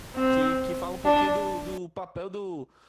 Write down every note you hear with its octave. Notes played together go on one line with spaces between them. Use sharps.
C4
D4